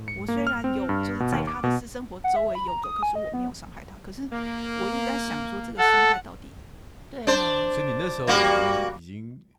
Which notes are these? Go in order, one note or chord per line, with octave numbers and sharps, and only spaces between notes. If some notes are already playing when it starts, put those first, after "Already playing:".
C#7
A#3
F6
C4
G2
B2
D#2
D6
B2
F#5
E5
B5
A#5
D#6
G#5
D#5
B3
A#3
A4 F#5
D4 C5
G3 A#3 F#4